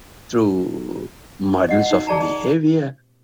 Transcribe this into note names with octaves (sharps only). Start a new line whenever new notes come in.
D#5 F#5
D#4
G#4 D5 A5 A#5